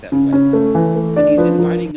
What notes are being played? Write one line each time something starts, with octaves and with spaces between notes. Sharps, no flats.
C#3
C#4
A3
E3
A3
D4 D5
F3 B4
F3 A#4